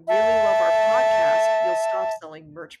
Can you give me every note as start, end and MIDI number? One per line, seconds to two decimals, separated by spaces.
0.08 2.12 76
0.08 2.12 81